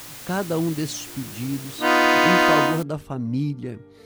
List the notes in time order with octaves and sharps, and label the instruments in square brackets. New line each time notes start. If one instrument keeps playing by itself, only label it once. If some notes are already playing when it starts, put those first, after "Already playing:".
[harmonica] B3 D#4 F4